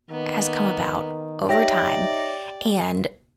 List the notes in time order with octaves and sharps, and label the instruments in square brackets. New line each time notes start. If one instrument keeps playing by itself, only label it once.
[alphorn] D#3 [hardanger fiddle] A#3 B3
[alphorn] D#4 [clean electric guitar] G4 [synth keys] C#5 E5 A#6 [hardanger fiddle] D5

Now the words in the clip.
has come about over time and